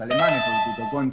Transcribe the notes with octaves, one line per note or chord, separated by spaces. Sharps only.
D#5
E5
A5